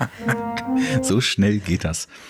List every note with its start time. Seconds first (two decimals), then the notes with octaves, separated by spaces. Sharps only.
0.23 A#3
0.69 C4